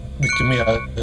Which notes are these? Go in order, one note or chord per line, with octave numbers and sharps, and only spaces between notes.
C#7
C#6 F#6 D7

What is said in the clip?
Mycket mer